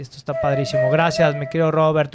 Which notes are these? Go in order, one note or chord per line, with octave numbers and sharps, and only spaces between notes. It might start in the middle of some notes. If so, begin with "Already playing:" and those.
E5
D#5
E5
D#5
E5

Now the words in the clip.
Esto está padrísimo. Gracias, mi querido Robert.